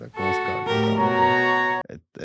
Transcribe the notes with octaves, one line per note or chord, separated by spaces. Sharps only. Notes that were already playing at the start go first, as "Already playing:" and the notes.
F#4 A4
A2 G4 A#4
B2 F#4 C#5 A#5